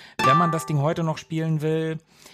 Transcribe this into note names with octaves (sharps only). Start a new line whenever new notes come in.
G4 A5